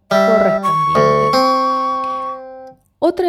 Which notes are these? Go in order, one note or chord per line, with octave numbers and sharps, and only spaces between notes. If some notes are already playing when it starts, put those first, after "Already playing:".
G3 E5
C#6
D2
C4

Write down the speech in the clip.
correspondientes. Otra